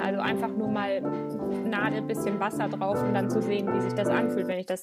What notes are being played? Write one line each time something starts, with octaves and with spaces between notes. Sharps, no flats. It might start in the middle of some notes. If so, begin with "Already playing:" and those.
Already playing: G3 B3 E4 G4
C3 G3 C4 G4
C3 G3 C4
D3 A3 D4 F4 A4
G3 B3 E4 G4
D3 F3 C4 F4
E3 A3 E4 G4
D3 A3 E4
B2 B3 D4 A4
F3 A3 C4
B2 B3 F4 A4
F3 B3 D4 A4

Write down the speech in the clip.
Also einfach nur mal Nadel, bisschen Wasser drauf und dann zu sehen, wie sich das anfühlt, wenn ich das